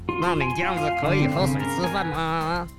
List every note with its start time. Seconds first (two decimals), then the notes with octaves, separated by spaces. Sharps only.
0.09 F4
0.22 C6
0.41 G#5
0.62 F4
0.77 F5
1.03 D3
1.22 C4
1.41 C#3
1.60 A#4
1.84 G#5
2.01 B4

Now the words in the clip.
那你这样子可以喝水吃饭吗？